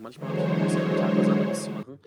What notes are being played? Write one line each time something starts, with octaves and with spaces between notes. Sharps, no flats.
D3 E3 F#3 G#3 C5 C#5